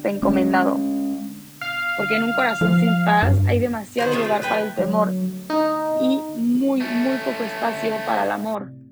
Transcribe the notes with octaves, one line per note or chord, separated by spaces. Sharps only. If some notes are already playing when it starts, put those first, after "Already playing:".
G#3 C#4
F5
F3
G2
D#3 F3 C5
B3 C4 F4 G#4
A3 G4
F3 B4 G5 G#5
F#3
D#4
A3 C#4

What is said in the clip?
te ha encomendado? Porque en un corazón sin paz hay demasiado lugar para el temor y muy, muy poco espacio para el amor,